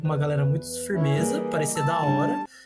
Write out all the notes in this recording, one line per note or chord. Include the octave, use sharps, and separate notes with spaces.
E2 B4
C#4 E4
E3 G3 A#3 G#4 B4
D#5
A5 E6
G3 A3 D4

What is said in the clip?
uma galera muito firmeza, parecia da hora.